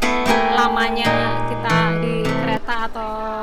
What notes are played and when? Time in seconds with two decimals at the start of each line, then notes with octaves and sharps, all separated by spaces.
0.02 A3 B3 E4 F5
0.26 A3 A#3 G4 A#4 G#5
1.05 A#2 G#3 D#4
1.70 E3
2.25 C3 A3